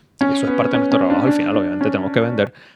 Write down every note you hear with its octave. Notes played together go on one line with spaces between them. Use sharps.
C#4
B3
C#4
C#4
D4
D4
D4
C#4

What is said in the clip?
eso es parte de nuestro trabajo al final, obviamente tenemos que vender,